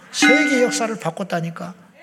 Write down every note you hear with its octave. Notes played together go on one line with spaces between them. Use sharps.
D4 F#6 C7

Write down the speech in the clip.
세계 역사를 바꿨다니까.